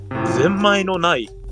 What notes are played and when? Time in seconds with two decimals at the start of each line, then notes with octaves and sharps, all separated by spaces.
0.11 C3
0.15 A2
0.19 F#2
0.23 F3